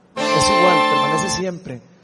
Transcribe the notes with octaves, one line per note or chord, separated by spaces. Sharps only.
A3 C4 D4 G5 A5 C6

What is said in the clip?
Es igual, permanece siempre.